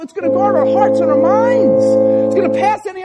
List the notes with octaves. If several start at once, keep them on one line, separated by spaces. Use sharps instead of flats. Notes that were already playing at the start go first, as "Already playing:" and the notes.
A2 C#4 C5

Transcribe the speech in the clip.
it's going to guard our hearts and our minds. It's going to pass any